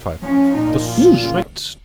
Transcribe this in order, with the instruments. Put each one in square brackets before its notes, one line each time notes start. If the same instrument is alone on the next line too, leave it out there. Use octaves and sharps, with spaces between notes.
[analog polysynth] F3 [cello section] C#4
[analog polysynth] A#2 [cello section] D#4
[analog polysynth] F3 [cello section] F4
[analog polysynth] C#3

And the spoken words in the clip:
Fall. Das hm. schmeckt